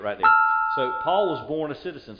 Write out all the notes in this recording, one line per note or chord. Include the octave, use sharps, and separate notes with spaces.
A5 E6 F6